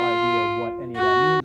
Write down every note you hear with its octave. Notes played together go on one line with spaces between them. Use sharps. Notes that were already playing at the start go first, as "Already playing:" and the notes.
Already playing: F4
F#4